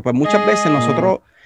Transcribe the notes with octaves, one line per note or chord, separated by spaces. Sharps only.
G#3 G#4 D#5
A#2 A#3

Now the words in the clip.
Pues muchas veces nosotros